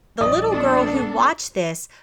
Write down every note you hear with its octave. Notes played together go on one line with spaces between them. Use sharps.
D#1 A#1 D5 D#5 D#6
B3 D4 A4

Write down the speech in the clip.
The little girl who watched this